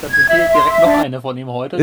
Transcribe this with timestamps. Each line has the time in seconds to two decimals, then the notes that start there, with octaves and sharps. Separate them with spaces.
0.10 G#6
0.30 E5
0.53 C6
0.68 E5
0.85 D4